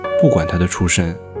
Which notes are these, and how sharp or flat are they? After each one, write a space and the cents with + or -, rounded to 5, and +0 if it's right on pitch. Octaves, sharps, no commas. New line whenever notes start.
D5 -40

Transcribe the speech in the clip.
不管他的出身，